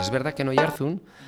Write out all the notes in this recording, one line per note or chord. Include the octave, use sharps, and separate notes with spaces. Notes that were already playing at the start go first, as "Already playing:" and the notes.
Already playing: C#4
D4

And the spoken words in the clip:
Es verdad que en Oyarzún